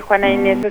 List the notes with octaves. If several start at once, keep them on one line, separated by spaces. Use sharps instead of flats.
B2 G3 B3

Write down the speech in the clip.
Juana Inés, o